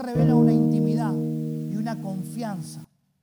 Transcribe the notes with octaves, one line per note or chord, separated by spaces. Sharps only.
D#3 A#3